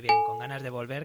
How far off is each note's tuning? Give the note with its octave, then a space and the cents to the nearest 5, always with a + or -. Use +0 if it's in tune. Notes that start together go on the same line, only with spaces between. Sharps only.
A4 +0 G#5 +0